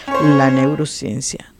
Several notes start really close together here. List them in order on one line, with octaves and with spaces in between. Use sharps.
C#4 C#5 C5